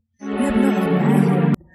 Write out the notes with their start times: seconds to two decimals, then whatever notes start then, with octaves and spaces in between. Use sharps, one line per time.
0.19 G#3 C#4 F#4 A4
0.82 D3 G3 A#3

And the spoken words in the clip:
لا بنقعد معاهم